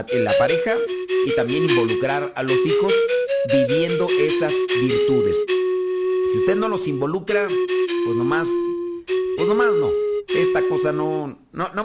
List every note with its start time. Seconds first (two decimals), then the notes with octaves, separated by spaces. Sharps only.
0.09 B4
0.28 C#5
0.48 B4
0.68 A#4
0.88 F#4
1.08 F#4
1.28 A#4
1.48 F#4
1.68 F4
1.88 F#4
2.08 F#4
2.48 F#4
2.68 G#4
2.88 A#4
3.08 B4
3.28 C#5
3.49 C#5
3.68 B4
3.88 A#4
4.08 F#4
4.28 F4
4.48 F#4
4.69 F#4
4.89 G#4
5.48 F#4
7.28 G#4
7.48 F#4
7.68 F#4
7.88 F4
9.08 F#4
9.38 G#4
10.28 F#4